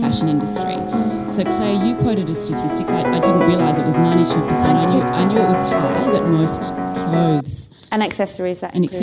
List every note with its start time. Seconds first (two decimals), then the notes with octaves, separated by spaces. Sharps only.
0.04 G#2
0.21 G#2
0.39 G#2
0.56 F#3
0.75 G#2
0.92 G#2
1.10 E4
1.28 G#2
1.46 E4 F#4
1.63 B2
1.81 E4
1.98 G#3
2.16 G#3
2.35 G#3
2.52 B2
2.70 E4
2.88 B2 G#4
3.05 B2 B4
3.23 E4 C#5
3.41 E4 B4
3.59 B2
3.76 B3
3.94 B2
4.12 E4
4.30 C#2 G#4
4.48 B2
4.65 F#3
4.83 C#2
5.00 B2
5.18 C#2
5.36 F#3
5.53 C#2
5.71 F#2 E5
5.84 C#5
5.89 F#2
5.95 B4
6.07 G#3 C#5
6.25 E3
6.43 F#2
6.61 F#2
6.78 F#2
6.96 F#2
7.13 F#3 E5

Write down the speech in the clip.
fashion industry. Mm. So Clare, you quoted a statistics. I, I didn't realise it was 92%. I knew, I knew it was high, that most clothes And accessories that and include-